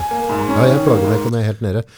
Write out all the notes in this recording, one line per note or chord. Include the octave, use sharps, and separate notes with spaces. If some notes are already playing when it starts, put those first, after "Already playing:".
Already playing: G#5
A#3
G#2
C#4
D#3
A#3
G#2